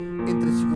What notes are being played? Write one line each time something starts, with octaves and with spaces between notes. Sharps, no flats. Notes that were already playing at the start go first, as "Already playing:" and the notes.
Already playing: F3
A#2